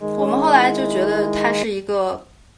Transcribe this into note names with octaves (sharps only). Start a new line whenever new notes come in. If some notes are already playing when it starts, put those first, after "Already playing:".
Already playing: D#3 G#3
C#4
E4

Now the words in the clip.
我们后来就觉得它是一个，